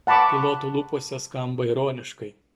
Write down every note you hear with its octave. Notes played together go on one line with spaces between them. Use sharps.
F#5 A5 B5 C#6 D6